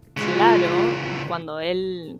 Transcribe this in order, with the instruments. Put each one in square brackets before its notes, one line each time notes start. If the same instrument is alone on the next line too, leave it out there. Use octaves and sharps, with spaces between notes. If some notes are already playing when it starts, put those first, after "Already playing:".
[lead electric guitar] C#3 E3 [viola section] G#3 F4